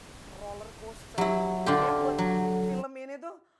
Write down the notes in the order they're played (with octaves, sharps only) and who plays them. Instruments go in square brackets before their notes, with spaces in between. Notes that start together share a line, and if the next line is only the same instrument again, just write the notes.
[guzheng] F#3 E4 [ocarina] G4
[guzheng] D3 F4 G4 [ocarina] A4
[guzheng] F#3